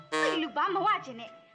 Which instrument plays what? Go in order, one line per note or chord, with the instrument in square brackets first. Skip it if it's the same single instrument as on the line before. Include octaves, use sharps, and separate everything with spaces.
[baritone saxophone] D#3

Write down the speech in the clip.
သိလူဘာမဝကျင်နဲ့